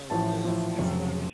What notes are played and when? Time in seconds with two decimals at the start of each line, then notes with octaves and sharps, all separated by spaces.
0.10 A1 A2 F3 A5
0.44 A1 A2 F3
0.79 F1 F2 C#3 F#3